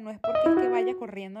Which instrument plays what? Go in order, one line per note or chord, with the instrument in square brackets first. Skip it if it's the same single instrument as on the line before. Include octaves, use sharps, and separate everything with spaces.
[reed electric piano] E5
D#5
E4
F#4